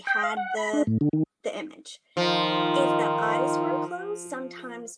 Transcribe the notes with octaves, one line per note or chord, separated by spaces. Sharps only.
G5
F5
F#5
B5
D4
A2
D3
D#3
D#3 F3 D#4 F4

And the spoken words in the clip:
had the the image if the eyes were closed sometimes